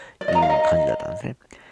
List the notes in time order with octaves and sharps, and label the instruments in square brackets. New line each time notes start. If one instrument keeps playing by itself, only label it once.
[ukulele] D5
D#5
A#5
F5
D#5